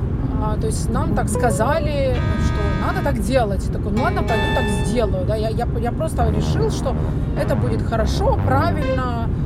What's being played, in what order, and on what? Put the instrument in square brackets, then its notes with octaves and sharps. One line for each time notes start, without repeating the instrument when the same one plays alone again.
[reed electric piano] C4
F#3
F#2
F#3
G#3
B4
C#5
D5
[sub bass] D2 [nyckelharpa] D#4 E4
[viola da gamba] A#2 D#3 G4 [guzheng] G#3
[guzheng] B2 [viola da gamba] G3 [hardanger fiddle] A5
[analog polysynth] D#2
G#2
C2
G2
C5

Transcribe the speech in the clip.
А, то есть нам так сказали, что надо так делать. Такой, ну ладно, пойду так сделаю. Да? Я, я, я просто решил, что это будет хорошо, правильно,